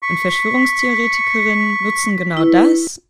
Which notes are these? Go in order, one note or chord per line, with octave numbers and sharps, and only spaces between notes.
C#6 B6
E4 B4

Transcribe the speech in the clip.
Und Verschwörungstheoretikerinnen nutzen genau das.